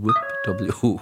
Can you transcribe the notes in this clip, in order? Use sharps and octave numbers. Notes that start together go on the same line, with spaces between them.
D#6
E5
C#5